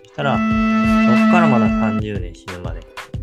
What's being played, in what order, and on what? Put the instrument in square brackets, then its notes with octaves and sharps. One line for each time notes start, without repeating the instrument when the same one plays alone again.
[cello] A3 E5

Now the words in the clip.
したら、そこからまだ30年死ぬまで。